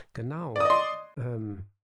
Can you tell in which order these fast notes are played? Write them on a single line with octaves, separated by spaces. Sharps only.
D5 D#6 D#5 C6